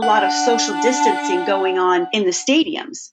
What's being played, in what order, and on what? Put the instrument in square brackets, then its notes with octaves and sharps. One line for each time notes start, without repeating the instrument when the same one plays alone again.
[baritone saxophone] D4 [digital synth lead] F#5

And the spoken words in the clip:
lot of social distancing going on in the stadiums.